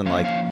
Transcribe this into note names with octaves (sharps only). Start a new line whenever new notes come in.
F3 A#3 C#4 C#5 F5
C#5 F5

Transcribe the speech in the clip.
And like,